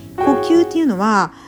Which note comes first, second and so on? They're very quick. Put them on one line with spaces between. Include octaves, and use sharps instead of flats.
F#4 G5 G#4 C#5